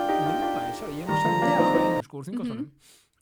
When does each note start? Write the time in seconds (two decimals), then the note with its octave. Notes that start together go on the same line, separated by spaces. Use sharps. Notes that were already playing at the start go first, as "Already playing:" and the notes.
Already playing: D4 F4 G5
0.09 D#4 G4
0.26 D4 F4
0.42 D4 F4
1.08 D#3 G3 A#5
1.25 D3 F3
1.42 A#3 D4
1.58 C4 D#4
1.74 C4 D#4